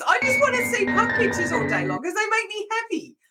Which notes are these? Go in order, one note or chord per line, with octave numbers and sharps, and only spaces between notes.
B3 C#7
B3 C7
B3 A#6
A6
B3
A#6
D3 B6